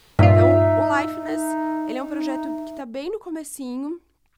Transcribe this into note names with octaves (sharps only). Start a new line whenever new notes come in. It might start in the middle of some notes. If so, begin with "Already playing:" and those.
G2 A#2 D#4 F4 E5